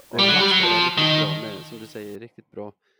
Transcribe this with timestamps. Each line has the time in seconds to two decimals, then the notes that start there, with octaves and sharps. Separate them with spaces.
0.19 G3
0.28 F#3
0.40 G3
0.51 F#3
0.63 F3
0.97 D#3